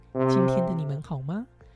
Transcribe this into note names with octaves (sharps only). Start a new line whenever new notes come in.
C3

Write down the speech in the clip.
今天的你们好吗？